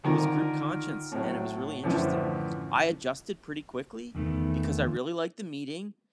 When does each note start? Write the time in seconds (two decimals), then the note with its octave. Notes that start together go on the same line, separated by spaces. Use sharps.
0.04 D3 D#3 F4 A#4
1.12 A2 F#3
1.84 F#2 A2 D3 E3 F3
4.15 E2 D#3 A3 B3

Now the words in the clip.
It was group conscience and it was really interesting. I adjusted pretty quickly because i really liked the meeting